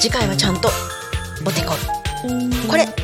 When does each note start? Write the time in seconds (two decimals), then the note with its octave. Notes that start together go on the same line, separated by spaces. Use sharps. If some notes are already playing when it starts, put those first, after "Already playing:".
0.24 C#3
0.50 C6
0.90 G#6
1.41 D#3
1.57 E4
1.88 G#5
2.24 B3
2.64 A3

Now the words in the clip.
次回はちゃんと持ってこう。これ